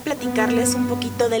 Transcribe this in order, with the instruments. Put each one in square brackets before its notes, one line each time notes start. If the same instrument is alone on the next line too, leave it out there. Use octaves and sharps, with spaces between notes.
[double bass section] G2 B3